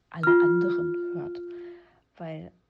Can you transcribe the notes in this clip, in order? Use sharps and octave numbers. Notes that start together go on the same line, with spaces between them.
F4 F6